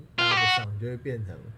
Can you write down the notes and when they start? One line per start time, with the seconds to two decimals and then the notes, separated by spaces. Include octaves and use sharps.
0.19 F4
0.31 G4
0.37 F#4